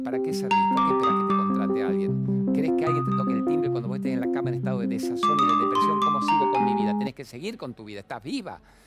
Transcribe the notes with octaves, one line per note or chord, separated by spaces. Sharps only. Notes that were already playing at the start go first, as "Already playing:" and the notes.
Already playing: C4
G4
G3
G3 A#5
C4
D6
G4
D#6
G3
G3 D6
C4
G4
G3
C3
G3
C4
F4
C3 D#6
G3 D#6
C4
F4
C3
G3
C4
F4
C3
G3
C4
F4
G#3 D6
D4 D#6
D6
G4
C6
G#3
G#3 D6
D4
A#5
G4
G#5
G#3
G#3